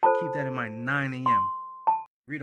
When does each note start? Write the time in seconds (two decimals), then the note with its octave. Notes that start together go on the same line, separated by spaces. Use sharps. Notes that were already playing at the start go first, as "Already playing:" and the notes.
0.03 F4 A4 C5 A5
1.26 C6
1.87 A5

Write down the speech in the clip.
keep that in mind. 9 a.m. Read